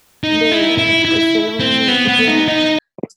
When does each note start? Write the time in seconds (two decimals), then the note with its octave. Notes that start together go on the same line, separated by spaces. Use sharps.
0.24 D#4
0.52 E4
0.78 E4
1.05 E4
1.60 C4
1.88 B3
2.08 B3
2.27 D#4
2.48 D#4